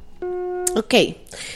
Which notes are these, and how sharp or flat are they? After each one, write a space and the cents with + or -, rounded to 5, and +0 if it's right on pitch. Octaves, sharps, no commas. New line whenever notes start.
F#4 -45